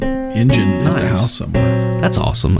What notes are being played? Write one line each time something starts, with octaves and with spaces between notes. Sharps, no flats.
C4
F#3 B3 C#4
A#2 F#3 C4